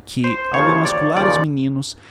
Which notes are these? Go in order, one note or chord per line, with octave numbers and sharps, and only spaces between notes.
C5
D#2 C#3 F3 C#5
D5
D#2 C#3 F3 D5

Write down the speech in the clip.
que, ao emascular os meninos,